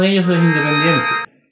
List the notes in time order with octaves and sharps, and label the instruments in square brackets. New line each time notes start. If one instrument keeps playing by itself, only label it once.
[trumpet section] A#3 A4 A#4 C5 D#6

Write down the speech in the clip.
de ellos es independiente.